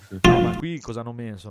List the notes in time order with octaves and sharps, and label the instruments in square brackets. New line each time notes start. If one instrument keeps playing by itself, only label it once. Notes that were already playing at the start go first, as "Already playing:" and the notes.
[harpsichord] F4